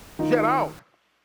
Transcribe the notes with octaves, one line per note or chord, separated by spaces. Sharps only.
D#3 D#4 F4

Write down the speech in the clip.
Geral.